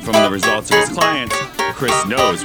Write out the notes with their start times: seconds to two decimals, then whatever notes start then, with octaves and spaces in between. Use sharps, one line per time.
0.13 E4 G4 B4 D#5 B5
0.43 G4 C#5 C#6
0.71 D#4 G#4 C#5 B5
1.01 G#4 D#5 C#6
1.30 G4 C#5
1.59 G4 A#4 C#5
1.88 G4 A#4 D#5 C#6
2.17 G4 B4 D#5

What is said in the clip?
from the results of his clients, Chris knows